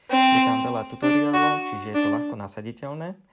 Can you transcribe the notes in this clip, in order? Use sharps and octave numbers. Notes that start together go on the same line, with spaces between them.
C4
D4
F#4
D4